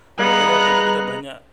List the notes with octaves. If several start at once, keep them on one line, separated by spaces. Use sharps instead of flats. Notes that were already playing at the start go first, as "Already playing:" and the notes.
G3 B3 G#4 D#5 F5 A#5 F#6